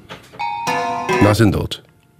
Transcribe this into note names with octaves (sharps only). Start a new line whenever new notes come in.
G#5 A#5
B3 F4 A5 A#5
G3 B3 F#4 B5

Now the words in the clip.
Na zijn dood.